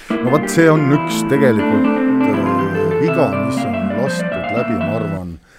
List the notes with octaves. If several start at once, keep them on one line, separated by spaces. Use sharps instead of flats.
A#3 E4
F4
G2
G4
E3 G4
F4
E2
E4
A2
A2
A3 D4
C4
A3 D4
C4
C3
D4
F3 E4
F4
E3 G4
A4
E3
A4
C3 E5
C3 D5
A#3 F5
E5
G3
D5
F3 C5
D5
A#2 E5
F5
A#3 E5
E3 E5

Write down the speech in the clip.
no vot, see on üks tegelikult äh, viga, mis on lastud läbi, ma arvan,